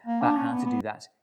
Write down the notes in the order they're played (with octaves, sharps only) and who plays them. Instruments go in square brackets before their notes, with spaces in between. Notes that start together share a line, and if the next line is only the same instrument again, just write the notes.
[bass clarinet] A#3
D4
C#4
B3
B3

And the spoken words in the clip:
about how to do that